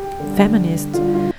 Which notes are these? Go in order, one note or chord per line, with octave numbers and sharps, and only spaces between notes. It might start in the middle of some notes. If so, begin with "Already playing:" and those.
Already playing: G4
D3 G3
D3 G3 F4
F4